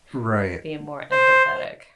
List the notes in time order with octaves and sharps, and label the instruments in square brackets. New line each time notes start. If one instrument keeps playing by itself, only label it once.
[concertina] C5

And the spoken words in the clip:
Right. Being more empathetic.